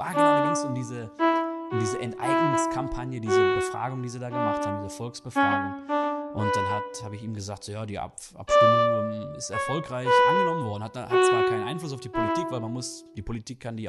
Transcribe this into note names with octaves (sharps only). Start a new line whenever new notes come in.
D4
E4
F#4
E4
F#4
D4
C#4
D4
B4
D5
C#5
B4
F#4
E4